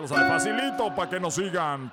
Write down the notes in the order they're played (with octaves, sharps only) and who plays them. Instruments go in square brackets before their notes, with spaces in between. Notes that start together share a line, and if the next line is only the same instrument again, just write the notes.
[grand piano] C#4 F4 [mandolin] F#4 F5 F#5